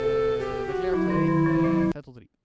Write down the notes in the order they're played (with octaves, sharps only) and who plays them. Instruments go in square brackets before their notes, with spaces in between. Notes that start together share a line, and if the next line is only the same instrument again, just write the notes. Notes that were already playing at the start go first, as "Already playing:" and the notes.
Already playing: [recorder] A4
G4
F#4
[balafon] F#3 [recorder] E4
[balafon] D#3
D#3
E3
F#3